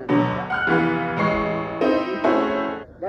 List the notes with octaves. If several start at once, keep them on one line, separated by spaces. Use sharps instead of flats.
B2 D3 F#3
F#5 F6 F#6
F1 E3 B3 F5
A1 G#3 D#5 C#6 C7
C4 D#4 E4
A3 C4 C#4 E4 F#4 G#4